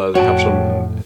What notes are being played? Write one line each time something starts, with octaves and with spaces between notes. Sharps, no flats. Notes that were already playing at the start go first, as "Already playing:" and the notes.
F2 A2 F#4 C#5 G5 A5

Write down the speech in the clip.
Also ich habe schon,